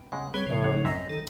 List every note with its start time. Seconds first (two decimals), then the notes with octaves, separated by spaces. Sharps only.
0.12 C#3 G#3 F#5
0.34 G3 C4 G#4 B4 C#5
0.47 C#3 F3
0.64 A1 F#5
0.85 F#2 C4 D#5 E5
1.09 D#3 D#4 A4